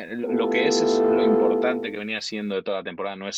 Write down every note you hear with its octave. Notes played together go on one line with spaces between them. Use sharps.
A3 B3 E4 F4 G4 A4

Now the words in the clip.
lo que es, es lo importante que venía siendo de toda la temporada no es